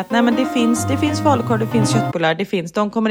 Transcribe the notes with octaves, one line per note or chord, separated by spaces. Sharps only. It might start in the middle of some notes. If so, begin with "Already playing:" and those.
C4
D4
D#4
F4
D#4
G2 F4
G#2 D#4
B2
C3 D4
D#4
F4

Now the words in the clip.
att nej men det finns, det finns falukorv, det finns köttbullar, det finns, de kommer